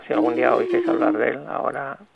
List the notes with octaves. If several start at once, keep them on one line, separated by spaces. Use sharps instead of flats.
D#4
E4
E4
F4
G4
F#4
F4
E4
D#4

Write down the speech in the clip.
Mm. Si algún día oísteis hablar de él, ahora